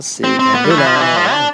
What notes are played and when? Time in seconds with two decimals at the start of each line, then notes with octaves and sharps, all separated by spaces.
0.24 C4
0.39 C4
0.55 B3
0.64 G3
0.70 A3
0.78 E3
0.86 F3
0.95 D3
1.01 E3
1.16 F3
1.32 D4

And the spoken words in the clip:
ces graines de lin, euh, donc